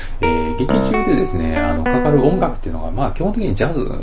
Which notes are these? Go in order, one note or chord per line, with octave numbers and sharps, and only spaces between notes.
A#4
C2
F#4
D4
B3